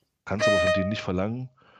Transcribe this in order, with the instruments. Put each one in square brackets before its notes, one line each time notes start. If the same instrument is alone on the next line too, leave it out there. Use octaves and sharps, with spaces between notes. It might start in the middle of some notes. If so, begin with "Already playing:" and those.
[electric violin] D#5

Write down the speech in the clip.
Kannst aber von denen nicht verlangen,